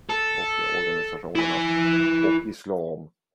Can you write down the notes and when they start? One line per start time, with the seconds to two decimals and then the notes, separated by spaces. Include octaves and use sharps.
0.09 A4
1.35 E4 G#5